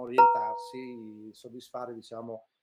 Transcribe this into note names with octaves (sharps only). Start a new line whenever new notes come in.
B4 A#5